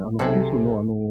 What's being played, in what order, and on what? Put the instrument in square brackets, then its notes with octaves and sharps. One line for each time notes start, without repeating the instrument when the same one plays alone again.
[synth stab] B1 C3 [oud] G#4 A4